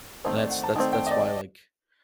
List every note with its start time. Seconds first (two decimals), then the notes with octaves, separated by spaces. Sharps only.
0.24 D#3 A3 C4 C5
0.37 D5
0.50 F#5
0.64 A5
0.76 D#3 A3 C4 G5
0.93 G5
1.07 D#5
1.11 D5